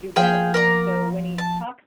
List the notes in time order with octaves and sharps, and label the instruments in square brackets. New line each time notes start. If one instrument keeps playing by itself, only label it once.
[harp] F3 A#3 B3 [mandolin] G#4 F5 G5
[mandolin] A#4 D5 A#5
A5